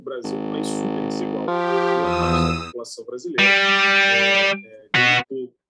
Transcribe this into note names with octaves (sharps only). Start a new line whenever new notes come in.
G#1
F3 G4
E2 D#6 E6
G3
B3 F#4